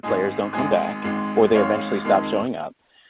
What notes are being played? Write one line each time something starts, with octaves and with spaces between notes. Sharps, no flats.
G#1 G#2 G#3 D#5 G#5
G#1 G#2 G#3 D#5 G#5
G#1 G#2 G#3
G#1 G#2 G#3 C#5 F5
F2 D#3 G#3